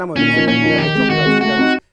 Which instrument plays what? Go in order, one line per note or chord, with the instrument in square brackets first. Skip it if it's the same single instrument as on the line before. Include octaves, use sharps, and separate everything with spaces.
[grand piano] A#2 [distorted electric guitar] C#4
[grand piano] F3 A#3 D#4
[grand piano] A#2 [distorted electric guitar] C#4
[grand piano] F3 A#3 D#4
[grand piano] D#3 [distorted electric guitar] G4
[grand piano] G#3 C4
[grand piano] D#3 [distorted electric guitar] F#4
[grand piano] G#3 C4
[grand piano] A3 [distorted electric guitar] F#4
[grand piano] C4 D#4